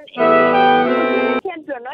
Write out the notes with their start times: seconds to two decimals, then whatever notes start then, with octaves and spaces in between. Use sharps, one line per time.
0.18 A2 E3 G3 B3 E5
0.51 G5
0.85 B2 A3 C4 E5